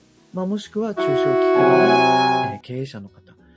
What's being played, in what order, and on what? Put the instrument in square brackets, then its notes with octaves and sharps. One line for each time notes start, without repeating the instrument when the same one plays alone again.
[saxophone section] E4 F#4
[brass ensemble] C3 F#3 G#5